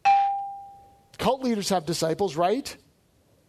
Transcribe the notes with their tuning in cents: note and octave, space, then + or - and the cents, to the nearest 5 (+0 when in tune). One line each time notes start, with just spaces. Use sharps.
G5 +25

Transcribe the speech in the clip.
Cult leaders have disciples, right?